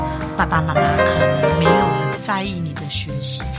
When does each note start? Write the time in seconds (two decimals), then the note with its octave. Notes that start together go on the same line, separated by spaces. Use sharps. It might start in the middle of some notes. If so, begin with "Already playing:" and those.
Already playing: F2 D#3 A#3 D#4
0.75 C2 C3 F3 D5 F5
0.98 C5 D#5
1.20 C5 D#5
1.43 A#4 D5
1.65 C3 G3 A#3 D#4 G#4 C5